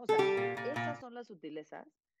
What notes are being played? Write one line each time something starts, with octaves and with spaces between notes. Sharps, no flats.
A4
G3 G4
A#2
A#2
A#2